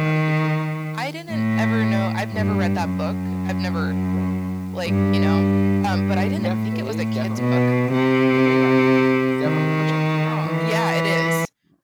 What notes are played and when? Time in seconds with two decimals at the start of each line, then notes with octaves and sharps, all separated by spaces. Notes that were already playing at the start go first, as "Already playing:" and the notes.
Already playing: D#3
1.31 A2
2.32 G2
2.82 F#2
4.87 G2
5.89 G2
6.40 A2
6.91 A2
7.41 B2
7.92 C3
9.45 D#3
10.46 E3